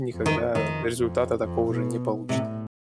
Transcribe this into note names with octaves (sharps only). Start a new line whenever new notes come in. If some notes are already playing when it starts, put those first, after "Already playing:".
F2
D#3
F2 D#3
F2
F2
B2
A2 C3